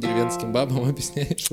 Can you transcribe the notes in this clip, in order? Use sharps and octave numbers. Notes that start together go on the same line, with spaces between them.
F3 E5